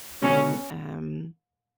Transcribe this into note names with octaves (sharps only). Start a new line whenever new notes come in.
C#2 B2 B3 C#4 A4 C#5